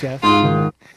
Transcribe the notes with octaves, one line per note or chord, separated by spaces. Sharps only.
G#2 F4
D#3